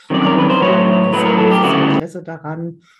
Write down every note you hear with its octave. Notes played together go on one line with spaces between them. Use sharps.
F#2 D#3 G3 C4 D5
A#4
B4
C5
A2 F#3 B3 C#5
A2 F#3 B3 B4
A#4
A4
G4
D2 C#3 E3 G3 F#4